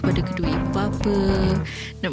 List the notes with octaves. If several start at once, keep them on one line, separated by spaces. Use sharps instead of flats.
B2 D#3 C#4
F#3
G1 A2 C4
E1
D#1 C2 G2 G3
D#2 D#3 E3 F#3